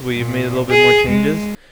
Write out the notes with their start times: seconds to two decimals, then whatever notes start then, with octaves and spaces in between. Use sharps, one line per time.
0.16 A#2
0.71 G#4
1.09 G#3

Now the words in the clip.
We made a little bit more changes.